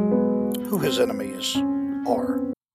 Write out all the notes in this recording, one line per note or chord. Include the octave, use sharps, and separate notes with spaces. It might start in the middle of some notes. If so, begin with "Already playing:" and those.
Already playing: F#3 G#3
B3
C4
C#4
B3
C4
C#4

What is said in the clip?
who his enemies are